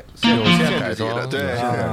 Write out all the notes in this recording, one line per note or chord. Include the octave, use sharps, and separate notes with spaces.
A#3
F3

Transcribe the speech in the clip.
限有限限制级的，对